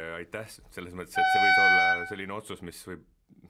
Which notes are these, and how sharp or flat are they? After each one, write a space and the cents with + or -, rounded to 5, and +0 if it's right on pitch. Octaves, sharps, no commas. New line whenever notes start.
F#5 +35